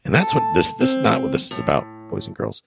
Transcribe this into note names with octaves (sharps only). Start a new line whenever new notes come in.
A4
C4
A2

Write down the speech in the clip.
And that's what this, this is not what this is about boys and girls.